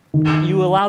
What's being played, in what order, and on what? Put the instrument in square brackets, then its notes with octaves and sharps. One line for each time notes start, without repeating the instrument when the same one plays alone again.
[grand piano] D#3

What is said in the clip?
you allow